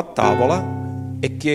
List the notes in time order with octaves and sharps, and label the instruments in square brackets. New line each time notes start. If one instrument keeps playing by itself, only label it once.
[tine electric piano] G2 C3 C4 [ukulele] F#4 A4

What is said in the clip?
a tavola e chi